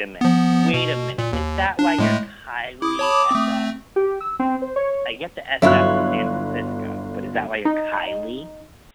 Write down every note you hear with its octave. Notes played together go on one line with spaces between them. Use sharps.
F3 B3
B2
A#2
D#2
D4
A2 G#3 A3
E4 D6 D#6
C#5 A5 B5
A3 C4
G4
E6
C4
C5
C#5
G1 F#3 E4 F4 C#5 F#6
D#4